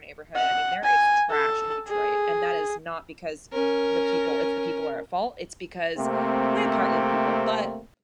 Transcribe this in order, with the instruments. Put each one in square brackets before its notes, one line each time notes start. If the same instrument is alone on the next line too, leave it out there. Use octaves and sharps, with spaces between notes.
[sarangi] F#5
G#5
A4
G#4
[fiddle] C#4 A#4
[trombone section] C3 A3 A#3 C4